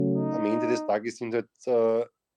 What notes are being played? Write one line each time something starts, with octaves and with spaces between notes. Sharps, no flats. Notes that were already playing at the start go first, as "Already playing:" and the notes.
Already playing: C#3 F#3 A3 C#4
D#4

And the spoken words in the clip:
am Ende des Tages sind halt äh,